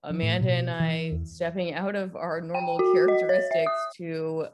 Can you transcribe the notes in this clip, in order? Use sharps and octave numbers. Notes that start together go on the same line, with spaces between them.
F3
A2
B2
E3
E2
G5
F#4
D#5
C#5
E5
D#6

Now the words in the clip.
Amanda and I stepping out of our normal characteristics to